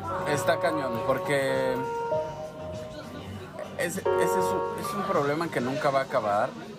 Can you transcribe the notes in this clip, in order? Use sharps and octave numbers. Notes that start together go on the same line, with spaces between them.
F#3
A#4
D#5
F#4 G#4 A#4 C#5 A#5
D6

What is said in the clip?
está cañón, porque ese, ese es, un, es un problema que nunca va a acabar